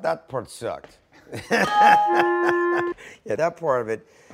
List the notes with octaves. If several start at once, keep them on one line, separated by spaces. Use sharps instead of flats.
D#5 G#5
F4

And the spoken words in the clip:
That part sucked. yeah, that part of it.